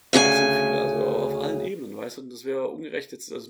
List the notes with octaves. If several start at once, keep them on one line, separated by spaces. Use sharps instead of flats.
D2 C#3 G#4 G#5